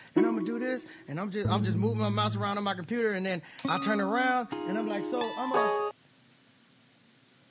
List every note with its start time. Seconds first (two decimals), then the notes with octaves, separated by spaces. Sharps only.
0.16 D#4 E4 F#4 B5 C#6
1.45 A2 G#3
3.65 C#4 D#6
4.52 D#4 F4 G#4
5.21 A5 B5
5.54 G#4 C#5 D#5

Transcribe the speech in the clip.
and I'm gonna do this, and I'm just I'm just moving my mouse around on my computer, and then I turn around, and I'm like, so I'm a.